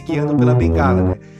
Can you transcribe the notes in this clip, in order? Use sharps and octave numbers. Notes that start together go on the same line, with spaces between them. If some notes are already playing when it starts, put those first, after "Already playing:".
E3
D3
B2
E2
F#2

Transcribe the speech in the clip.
guiando pela bengala, né?